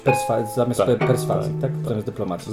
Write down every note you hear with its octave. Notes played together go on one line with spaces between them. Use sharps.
C5 G#5
D#3 F#4 G4 D#5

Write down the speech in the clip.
perswa- zamiast Tak, pe- perswazji, tak? tak, Zamiast dyplomacji.